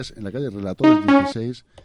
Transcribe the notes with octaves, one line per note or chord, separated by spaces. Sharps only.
D#4
C#4